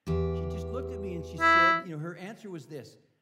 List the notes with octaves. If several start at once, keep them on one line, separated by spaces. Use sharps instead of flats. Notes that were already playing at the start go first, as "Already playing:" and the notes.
E2 G4
E4